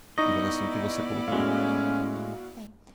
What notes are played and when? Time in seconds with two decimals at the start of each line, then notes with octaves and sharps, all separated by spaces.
0.18 B3 D#4 E4 D5 D#5 C#6 A#6
1.28 A2 G#3 C#4 F#4 F5